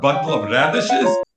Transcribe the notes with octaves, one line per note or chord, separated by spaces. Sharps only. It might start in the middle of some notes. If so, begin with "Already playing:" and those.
G4 G5
D#4 D#5
G5 A#5
G#4 D5 D#5
B4 E5 F#5
F4 C#5 A#5